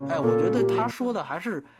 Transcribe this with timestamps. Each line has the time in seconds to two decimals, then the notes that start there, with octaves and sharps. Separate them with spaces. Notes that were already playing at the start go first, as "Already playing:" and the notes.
Already playing: A#2 C#3 C#4
0.12 C#4
0.23 A#2 A#3 A4
0.57 A#2 A#3 G4